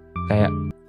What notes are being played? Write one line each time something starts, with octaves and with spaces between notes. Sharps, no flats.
F2 D6
D3 G#3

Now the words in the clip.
kayak